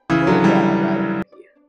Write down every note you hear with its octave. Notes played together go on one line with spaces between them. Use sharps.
C#3 E3
D3 F#3
E3 G3